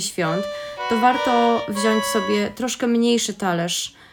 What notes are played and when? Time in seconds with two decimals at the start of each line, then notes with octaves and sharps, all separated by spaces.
0.22 D5
0.78 F#4 B4
1.12 A#4 D5
1.76 C#5 B5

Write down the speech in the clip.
świąt, to warto wziąć sobie troszkę mniejszy talerz